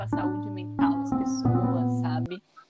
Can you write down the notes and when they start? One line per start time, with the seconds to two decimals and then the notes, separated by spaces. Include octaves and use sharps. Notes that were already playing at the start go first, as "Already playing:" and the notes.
Already playing: A2
0.13 D4
0.79 C#4
1.12 C4
1.45 A#2 B3
1.55 C4
1.64 B3